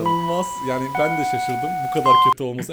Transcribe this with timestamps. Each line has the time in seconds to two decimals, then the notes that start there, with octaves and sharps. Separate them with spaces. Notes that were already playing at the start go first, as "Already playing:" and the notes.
0.06 B5
0.95 F#5
2.06 C6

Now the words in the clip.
İnanılmaz. Yani ben de şaşırdım. Bu kadar kötü olması.